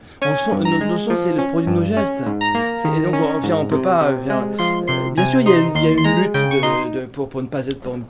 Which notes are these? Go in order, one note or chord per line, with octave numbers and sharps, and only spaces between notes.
C#4 G#5
G2
A#5
G#3
F3
C#4
G2
C#4
G#2
A#5
A#3
D#3
C#4
G#2
C3
C3
G#3
F3 C6
C3 C6
C3 G#5
D#4 C6
D#2 C6
C6
G#3 A#5
C#3 G5
C#6
D#4 C6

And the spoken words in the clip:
On nos sons c'est le produit de nos gestes. Et donc, on, on peut pas. enfin, euh, bien sûr, il y a une, lutte pour, ne pas être,